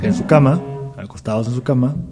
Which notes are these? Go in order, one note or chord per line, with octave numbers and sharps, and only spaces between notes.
F#3
B3
G3
C4
C#3